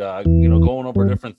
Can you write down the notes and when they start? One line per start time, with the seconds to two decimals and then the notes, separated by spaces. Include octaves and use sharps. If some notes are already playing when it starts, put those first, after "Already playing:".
0.25 E2 E3
0.95 G2 G3